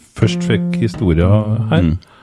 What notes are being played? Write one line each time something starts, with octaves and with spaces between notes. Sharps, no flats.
F3
D#3
A2